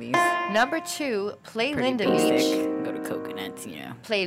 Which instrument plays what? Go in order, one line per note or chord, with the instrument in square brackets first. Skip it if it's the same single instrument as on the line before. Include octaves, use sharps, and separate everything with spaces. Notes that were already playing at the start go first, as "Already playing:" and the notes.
[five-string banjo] F4
[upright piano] G3 A#3 C4 D#4 F#4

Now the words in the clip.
these. Number two, Play Pretty Linda basic. Beach. Go to coconuts, you know. Play